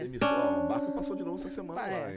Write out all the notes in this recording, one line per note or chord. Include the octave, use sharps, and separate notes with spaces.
C#4 D4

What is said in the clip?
demissão. Ó, a barca passou de novo essa semana lá, é.